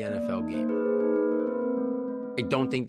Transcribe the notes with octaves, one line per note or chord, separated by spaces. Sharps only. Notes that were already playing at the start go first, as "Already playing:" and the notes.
Already playing: D5
A#3
A#3
D#4
A#3 C5
G#4 B4
C5
G#4
D#4 B4
A#3 B4
A#3 A#4
C5
C4 B4
C4
A3
A3
A3
C4
C4
A3